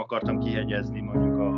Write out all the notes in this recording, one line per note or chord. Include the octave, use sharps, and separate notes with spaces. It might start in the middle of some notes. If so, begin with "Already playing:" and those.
C2 A#2 G#3
C#2 C#3 G#3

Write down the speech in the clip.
akartam kihegyezni mondjuk a,